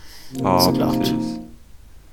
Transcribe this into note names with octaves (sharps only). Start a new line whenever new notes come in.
C3 F3 A#3 D#4